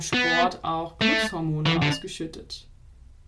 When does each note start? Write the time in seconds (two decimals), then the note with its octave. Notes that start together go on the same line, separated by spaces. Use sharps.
0.14 B3
1.01 A3
1.66 E3
1.82 D3